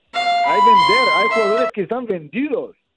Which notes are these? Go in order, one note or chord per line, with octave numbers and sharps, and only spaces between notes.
F5
B5
C6
E5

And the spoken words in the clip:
Hay vender, hay jugadores que están vendidos.